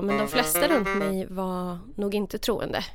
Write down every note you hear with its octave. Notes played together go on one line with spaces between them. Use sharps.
C#3
D#3
F3
G3
G3
D#3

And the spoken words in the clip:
Men de flesta runt mig var nog inte troende.